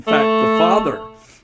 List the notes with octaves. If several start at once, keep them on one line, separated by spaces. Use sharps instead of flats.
A3